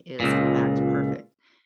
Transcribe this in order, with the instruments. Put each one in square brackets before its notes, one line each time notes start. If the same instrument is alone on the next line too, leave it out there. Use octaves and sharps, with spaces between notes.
[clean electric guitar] C#2 A#2